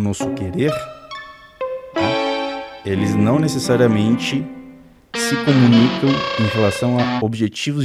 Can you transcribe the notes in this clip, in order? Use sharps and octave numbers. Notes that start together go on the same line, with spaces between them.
C3 C#4
D#5 E6
C#6 A6
C5
C#4 E4 A4 G5 B5 D#7
F2 G#2 E3 C4
F3 G3 D4
E3 B3 C4
A#3
G#3 C4
F#3 E4
C5 C#5
B2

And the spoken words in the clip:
nosso querer, ah, eles não necessariamente se comunicam em relação a objetivos